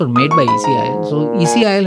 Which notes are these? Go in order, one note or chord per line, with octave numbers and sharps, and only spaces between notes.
A#2 D#6
C#6
G#2 B5
A#5
A#2
G#5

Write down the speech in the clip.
were made by ECIL, so ECIL